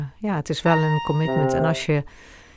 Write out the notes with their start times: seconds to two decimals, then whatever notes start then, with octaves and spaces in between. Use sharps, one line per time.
0.66 A#5
1.26 C3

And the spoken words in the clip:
ja, het is wel een commitment. En als je